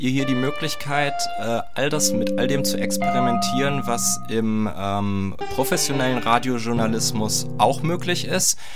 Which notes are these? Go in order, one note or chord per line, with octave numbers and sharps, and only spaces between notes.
D5
F5
G3 D4 C5
B1 F5 D#6
G4
D3
D3
B2 D#3 F3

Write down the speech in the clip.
ihr hier die Möglichkeit, äh, all das mit all dem zu experimentieren, was im ähm, professionellen Radiojournalismus auch möglich ist,